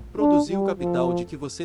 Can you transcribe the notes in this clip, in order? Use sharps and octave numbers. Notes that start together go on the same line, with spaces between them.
D4
G3
F3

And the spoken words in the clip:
produzir o capital de que você